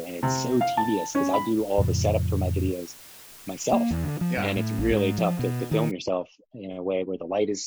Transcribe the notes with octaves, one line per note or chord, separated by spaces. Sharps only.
C3
F5
A5
C#4
B5
F2 A2 C#3 F3
A#3
E2
D3
F3
G2
A2
A#1
G#2
F3
B2
D#3